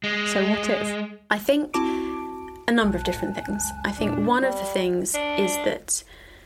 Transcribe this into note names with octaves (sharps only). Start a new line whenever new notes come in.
G#3
C4 E4 F#4 A5 D6 D7
B1 G#5 A5 F#6
A2 C4
C#2 F#2
E2 A#2 D4
G3
D4